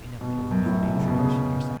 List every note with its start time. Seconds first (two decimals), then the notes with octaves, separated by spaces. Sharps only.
0.21 B2
0.51 F#2
0.66 A2
0.81 B2
0.96 C#3
1.07 B2
1.19 C#3